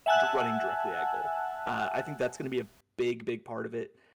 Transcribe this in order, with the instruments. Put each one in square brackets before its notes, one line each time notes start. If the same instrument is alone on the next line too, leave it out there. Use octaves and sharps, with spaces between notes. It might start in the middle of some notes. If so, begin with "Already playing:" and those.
[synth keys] E5 F#5 G#5 A5 E6 F#6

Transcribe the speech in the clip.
running directly at goal. Uh, I think that's going to be a big, big part of it.